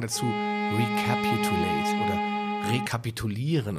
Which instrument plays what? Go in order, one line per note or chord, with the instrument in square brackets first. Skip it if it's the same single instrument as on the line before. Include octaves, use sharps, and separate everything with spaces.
[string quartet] G#3 G#4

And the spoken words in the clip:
dazu recapitulate oder rekapitulieren